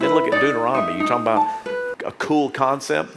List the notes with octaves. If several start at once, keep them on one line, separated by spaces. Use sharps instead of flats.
E4 B4
D#4 D5
D#4 E5
D#4
A5
B4